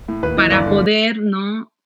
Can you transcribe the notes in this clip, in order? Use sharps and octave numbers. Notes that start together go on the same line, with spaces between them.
A2
D#2 B4
E3 D#5
G1 D5
D3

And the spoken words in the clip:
para poder, ¿no?